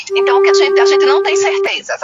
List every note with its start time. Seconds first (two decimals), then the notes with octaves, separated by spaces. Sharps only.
0.10 G4
0.64 F#4
0.69 G4
1.22 G#4
1.29 G4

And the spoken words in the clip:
Então, que a gente, a gente não tem certezas.